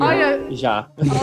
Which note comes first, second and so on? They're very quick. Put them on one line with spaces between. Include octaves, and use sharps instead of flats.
A#4 B4 F4 C#4 G4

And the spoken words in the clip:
Olha, Já.